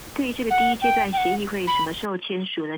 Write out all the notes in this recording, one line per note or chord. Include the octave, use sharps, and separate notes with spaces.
F#5
G5
G5
F#5
B5